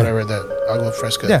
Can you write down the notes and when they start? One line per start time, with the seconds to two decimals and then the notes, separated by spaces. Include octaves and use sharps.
0.22 G#4
0.30 A4
0.40 B4
0.50 C#5
0.62 C#5
0.74 B4
0.87 A4
0.98 G#4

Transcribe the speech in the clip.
whatever that agua fresca Yeah.